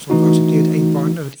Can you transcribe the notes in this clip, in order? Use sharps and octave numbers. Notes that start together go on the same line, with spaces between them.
E3 A3 D#4 F#4